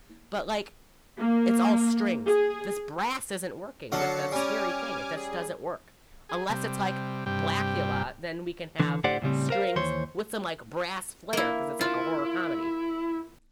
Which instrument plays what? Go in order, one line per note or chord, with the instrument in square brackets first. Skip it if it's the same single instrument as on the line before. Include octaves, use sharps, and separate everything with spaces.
[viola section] A#3
G#4
[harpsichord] D3 F#3 F5 [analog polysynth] F#4 A5 C#7
[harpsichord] G3 C#4 [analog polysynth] G#5 D6 F6
[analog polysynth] G#4
[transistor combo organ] G#4
C3 G3
G2 C3 G3 G5
[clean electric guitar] D3 E3
A2 D3 G4 C5 D5 F#5
A2 C#3 G3 C4
A#4 C5 F5
D#2 E3 C5 C#5 C6
[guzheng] A#3 E4
[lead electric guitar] E4 [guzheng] F4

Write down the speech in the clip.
But, like, it's all strings. This brass isn't working with a scary thing. It just doesn't work. Unless it's like Blackula, then we can have strings with some, like, brass flair, because it's like a horror comedy